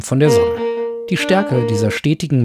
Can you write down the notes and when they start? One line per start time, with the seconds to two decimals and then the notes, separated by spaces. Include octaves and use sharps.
0.25 A#3
0.57 A#3
1.19 D4
1.51 A#3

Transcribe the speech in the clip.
von der Sonne. Die Stärke dieser stetigen